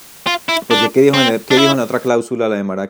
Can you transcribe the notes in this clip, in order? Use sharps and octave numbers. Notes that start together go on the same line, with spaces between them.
F4
E4
D4
C4
D4
E4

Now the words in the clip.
Porque ¿qué dijo, en ¿qué dijo en la otra cláusula la de Mara?